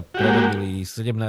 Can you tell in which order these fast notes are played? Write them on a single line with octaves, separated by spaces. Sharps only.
F#4 G4 G#3 A#3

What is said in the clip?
prerobili 17